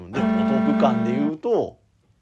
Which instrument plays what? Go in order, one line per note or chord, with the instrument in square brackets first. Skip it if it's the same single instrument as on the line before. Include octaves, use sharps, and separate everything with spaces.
[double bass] G3 A3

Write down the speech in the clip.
でもお得感で言うと、